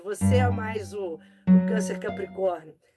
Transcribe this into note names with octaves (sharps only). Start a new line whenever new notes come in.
G2
G5
F#3
F5